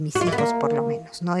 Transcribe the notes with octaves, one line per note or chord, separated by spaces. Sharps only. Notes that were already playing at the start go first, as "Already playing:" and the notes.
F#4
F4
E3
B3
A#3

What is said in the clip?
mis hijos por lo menos, ¿no?